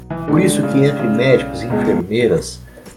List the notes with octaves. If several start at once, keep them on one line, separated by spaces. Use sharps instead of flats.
E3
A2 D3 G#3 D4
C#3
C#3
C#2 B2 G#3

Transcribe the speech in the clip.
Por isso que entre médicos e enfermeiras,